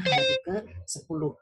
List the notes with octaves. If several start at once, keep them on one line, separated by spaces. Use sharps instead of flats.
C5
F#5
C5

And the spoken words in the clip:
hari ke-10.